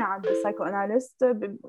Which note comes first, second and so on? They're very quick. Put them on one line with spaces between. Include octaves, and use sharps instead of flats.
A4 C5 E4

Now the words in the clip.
عند السايكو اناليست